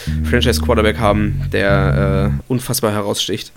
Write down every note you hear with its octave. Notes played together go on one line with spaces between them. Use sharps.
D#2
F#1
C#2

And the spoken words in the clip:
Franchise-Quarterback haben, der äh, unfassbar heraussticht.